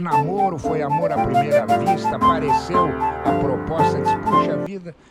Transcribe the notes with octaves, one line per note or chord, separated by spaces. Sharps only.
F2 D3 A3 A5
G5
F2 D3 A3 F5
A5
D5
F5
A2 G3 F4 G5
F5
D5
A2 G3 F4 F5
G5
A5
D2 C3 A3 C6
A5
D2 C3 A3 C6
A5
G2 D3 F3 F5
G2 D3 F3 A5
A5
A5
C3 F3 A3 D4 G4 C6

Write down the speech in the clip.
namoro, foi amor à primeira vista, apareceu a proposta, disse, puxa vida,